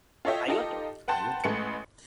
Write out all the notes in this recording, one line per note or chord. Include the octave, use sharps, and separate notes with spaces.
F4 A4 C#5 D#5 E5 G5
D#4 F4 G4 A4 D#5
B4 F#5 G5 A5 C6
A1 G#3 A3 B4 C#7